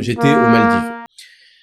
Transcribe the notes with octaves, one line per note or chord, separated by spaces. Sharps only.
A#3